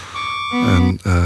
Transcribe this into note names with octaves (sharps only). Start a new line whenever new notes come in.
C#6 D6
B3